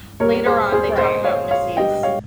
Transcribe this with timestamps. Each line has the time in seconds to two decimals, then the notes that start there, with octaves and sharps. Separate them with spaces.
0.20 A#2 G3 A#4 C#5
0.46 G#4 C5
0.72 G#4 C5
0.98 C5 D#5
1.24 C#5 F5
1.51 C#5 F5
1.77 G2 G3 D#5 G5
2.03 C#5 F5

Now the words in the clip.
later on they talk about Missy's